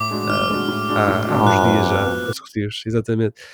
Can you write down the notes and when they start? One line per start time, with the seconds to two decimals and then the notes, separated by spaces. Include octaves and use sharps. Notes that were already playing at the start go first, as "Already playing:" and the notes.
Already playing: A2 D6
0.11 G#3 D4 F#4
0.29 A2 F6
0.49 G#3 D4 F#4
0.68 A2
0.88 G#3 D4 F#4
1.08 A2
1.27 G#3 D4 F#4
1.46 F3 F#6
1.66 B3 F#4
1.86 F3
2.05 B3 F#4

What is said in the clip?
um, há, há uns oh. dias já oh. consecutivos, exatamente.